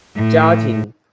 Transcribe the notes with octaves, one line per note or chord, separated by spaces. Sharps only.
A2